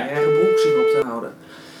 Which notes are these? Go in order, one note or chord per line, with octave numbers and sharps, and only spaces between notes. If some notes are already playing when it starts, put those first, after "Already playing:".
A4